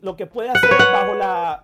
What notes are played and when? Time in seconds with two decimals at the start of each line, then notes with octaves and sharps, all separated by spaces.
0.55 F#5
0.63 B4
0.71 C#5
0.79 F#5